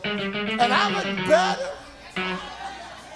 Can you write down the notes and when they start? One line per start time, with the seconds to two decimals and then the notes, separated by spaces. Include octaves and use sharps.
0.05 G#3
0.19 G3
0.34 G#3
0.48 A3
0.62 G#3
0.76 G#3
0.90 F#3
1.04 G3
1.19 F#3
2.17 F#3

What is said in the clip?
and I look better